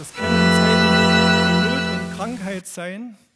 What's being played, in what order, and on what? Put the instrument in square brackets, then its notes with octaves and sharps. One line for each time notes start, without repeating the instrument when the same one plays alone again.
[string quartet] F2 A3 G4 B4 E6 F#6